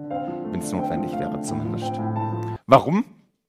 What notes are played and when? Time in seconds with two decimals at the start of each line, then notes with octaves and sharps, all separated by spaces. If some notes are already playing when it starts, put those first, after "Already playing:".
Already playing: D3
0.11 C4 F5
0.27 F3
0.45 A3
0.62 D3
0.79 C4 G5
0.96 F3
1.13 A3 F5
1.30 D3
1.48 A2
1.64 F3
1.82 C4 G5
1.99 A2
2.16 A2 A5
2.32 F3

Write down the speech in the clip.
wenn es notwendig wäre zumindest. Warum?